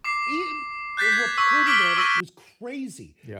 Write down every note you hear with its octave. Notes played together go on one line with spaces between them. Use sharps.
D6 C7
F#6 G6 A6 B6 C7
G#6
C#6 E6
D6 F6 B6 D7 F#7 G7
C#6 E6 A#6 D#7